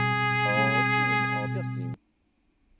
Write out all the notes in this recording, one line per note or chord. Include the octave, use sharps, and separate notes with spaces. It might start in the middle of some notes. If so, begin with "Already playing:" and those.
Already playing: B2 G3 C4 G#4
B2 G3 C4
B2